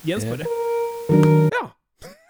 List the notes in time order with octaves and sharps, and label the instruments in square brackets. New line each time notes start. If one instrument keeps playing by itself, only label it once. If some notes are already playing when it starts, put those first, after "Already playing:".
[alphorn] A#4
[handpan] D#3 F#3 D4 [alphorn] A#4